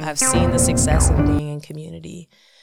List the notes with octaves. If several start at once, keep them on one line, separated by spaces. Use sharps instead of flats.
C4
F1 E2 A#2
B1 E2
G1 E2 D4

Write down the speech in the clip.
I've mm-hmm. seen the success of being in community.